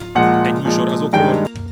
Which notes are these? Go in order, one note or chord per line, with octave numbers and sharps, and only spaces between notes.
A#2 F3 G#3 F#5
A#2 F3 G#3
G2 D#3 G#3 G5